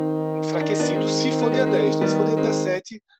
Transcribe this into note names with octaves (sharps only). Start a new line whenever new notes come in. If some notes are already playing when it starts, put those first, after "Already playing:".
Already playing: D#3 C4 D#4
D4
D#4
B3 D4
G#3 C4
C4
B3
G#3 C4
G#3 C4
G3 B3
G#3 C4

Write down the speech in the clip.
enfraquecido, se for dia 10, né? Se for dia 17,